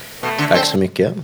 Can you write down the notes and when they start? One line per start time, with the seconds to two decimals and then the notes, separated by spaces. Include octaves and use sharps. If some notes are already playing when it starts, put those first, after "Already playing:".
0.23 B2 A3
0.39 D3
0.54 C4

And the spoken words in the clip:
Tack så mycket.